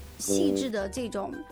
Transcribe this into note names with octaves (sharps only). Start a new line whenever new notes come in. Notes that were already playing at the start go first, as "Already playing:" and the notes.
G2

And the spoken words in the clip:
细致的这种。